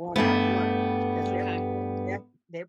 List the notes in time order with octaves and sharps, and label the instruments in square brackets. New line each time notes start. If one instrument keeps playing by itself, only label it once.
[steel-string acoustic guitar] G2 G3 A3 B3